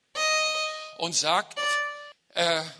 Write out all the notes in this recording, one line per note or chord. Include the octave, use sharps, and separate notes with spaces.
D#5
D5